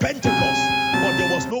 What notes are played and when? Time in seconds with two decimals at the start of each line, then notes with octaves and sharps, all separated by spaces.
0.24 C#2 C3 F#3 C4 G#5
0.93 C#2 C3 F#3 C4 A5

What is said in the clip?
Pentecost but there was no